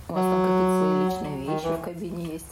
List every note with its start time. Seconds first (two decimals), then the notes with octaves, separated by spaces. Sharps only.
0.15 F#3
1.47 D#3
1.63 E3